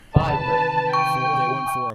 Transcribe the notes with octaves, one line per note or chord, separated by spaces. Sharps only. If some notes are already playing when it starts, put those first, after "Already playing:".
C3 D#3 E3 B4 A5
G5 C#6